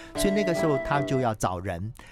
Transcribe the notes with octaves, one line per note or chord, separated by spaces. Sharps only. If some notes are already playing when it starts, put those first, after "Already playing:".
Already playing: E4
D3 E5
G3 A#3 E4
G2